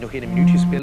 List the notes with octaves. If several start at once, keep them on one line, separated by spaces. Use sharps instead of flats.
F3